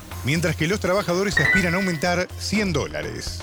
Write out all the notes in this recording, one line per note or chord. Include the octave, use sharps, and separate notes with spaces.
A#6
B6
F#6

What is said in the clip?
mientras que los trabajadores aspiran a aumentar 100 dólares.